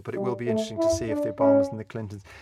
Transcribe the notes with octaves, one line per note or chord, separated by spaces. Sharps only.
G3
A3
E4
D4
C#4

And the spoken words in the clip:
But it will be interesting to see if the Obamas and the Clintons